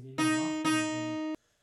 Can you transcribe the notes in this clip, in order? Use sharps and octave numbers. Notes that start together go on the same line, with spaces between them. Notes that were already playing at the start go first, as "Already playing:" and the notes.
D#4
D#4